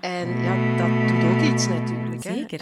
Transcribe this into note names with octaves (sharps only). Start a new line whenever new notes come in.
B2 A3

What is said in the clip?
En ja, dat doet ook iets natuurlijk. Zeker.